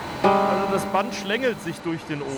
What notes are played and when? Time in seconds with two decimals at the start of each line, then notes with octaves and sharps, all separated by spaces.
0.24 G3 G#3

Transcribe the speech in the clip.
Also das Band schlängelt sich durch den Ofen.